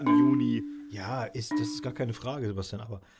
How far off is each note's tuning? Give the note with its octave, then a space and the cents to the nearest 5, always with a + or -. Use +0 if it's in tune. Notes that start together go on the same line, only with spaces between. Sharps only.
D4 -15
D4 +35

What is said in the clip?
3. Juni. Ja, ist, das ist gar keine Frage, Sebastian, aber,